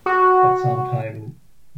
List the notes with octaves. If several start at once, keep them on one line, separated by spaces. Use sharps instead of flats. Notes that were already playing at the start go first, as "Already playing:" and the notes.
F#4